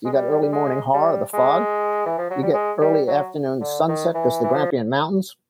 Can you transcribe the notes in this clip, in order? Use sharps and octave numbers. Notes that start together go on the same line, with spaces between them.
G#3
G3
G3
G#3
G3
G#3
E3
F3
F#3
G3
G#3
G3
F#3
D3
D#3
E3
E3
F3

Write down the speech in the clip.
You got early morning haar, the fog. You get early afternoon sunset because the Grampian Mountains.